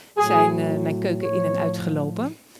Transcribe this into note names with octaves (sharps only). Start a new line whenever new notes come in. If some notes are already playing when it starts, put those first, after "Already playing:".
A2 F#3 G#4
A2 F3 C#5